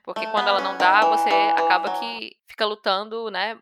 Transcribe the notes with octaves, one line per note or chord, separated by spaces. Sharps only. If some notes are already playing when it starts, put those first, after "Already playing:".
A3
B3
C#4
D#3
E3
E3
E3
F#3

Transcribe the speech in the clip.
Porque quando ela não dá, você acaba que fica lutando, né?